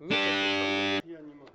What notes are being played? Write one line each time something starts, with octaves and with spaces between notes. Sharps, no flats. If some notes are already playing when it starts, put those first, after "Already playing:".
D4 G4